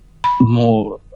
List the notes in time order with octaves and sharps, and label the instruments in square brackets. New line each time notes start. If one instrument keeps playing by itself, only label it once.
[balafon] B5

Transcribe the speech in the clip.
も